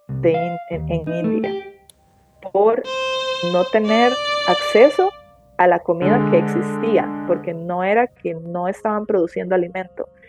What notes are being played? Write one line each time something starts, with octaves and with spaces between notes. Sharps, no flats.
C2
F5
D#2
D#4
A3
G4
C5
D5
D3 G#3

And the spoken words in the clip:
en, en India por no tener acceso a la comida que existía, porque no era que no estaban produciendo alimento,